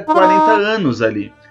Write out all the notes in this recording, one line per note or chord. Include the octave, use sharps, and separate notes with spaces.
D#4
F4
D#4